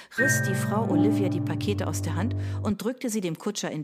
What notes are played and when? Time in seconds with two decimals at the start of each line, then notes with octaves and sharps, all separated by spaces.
0.18 A2 C3 G3 G6 A#6
0.91 D4
1.55 G1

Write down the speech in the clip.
riss die Frau Olivia die Pakete aus der Hand und drückte sie dem Kutscher in